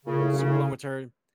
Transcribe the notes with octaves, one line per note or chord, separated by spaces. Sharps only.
A#2 C#3
A2
F#2 C#3
A2